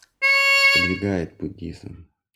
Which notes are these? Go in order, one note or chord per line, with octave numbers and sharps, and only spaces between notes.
C#5